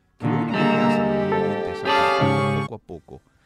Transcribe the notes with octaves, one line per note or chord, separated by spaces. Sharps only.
A#2 D3 D#3
D3 G3 G#3 A#3 A#5 E6
G4
F2 A4
C#4 G4 G#4 D5 F5 A5
G#2 C#3 C#6